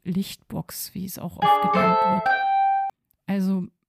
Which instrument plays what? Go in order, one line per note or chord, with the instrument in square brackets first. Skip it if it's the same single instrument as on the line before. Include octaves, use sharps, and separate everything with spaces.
[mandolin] D4 G#4
A4 C5 E5
G5